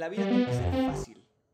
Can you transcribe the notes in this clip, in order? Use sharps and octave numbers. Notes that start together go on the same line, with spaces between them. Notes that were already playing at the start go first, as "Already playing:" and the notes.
G3
B3
B2
F2
C4
G1